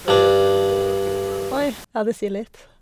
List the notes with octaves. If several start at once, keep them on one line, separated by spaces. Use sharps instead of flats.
G2 D4